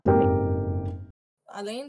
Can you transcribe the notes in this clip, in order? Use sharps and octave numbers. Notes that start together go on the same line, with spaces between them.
F#1 F2 G#2 G4 A#4 G5